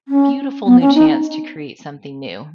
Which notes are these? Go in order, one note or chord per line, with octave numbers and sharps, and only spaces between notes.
C#4
B3
C#4
D#4